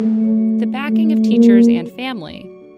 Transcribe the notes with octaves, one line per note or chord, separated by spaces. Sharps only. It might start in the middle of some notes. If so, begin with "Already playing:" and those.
Already playing: A3
A3
A#3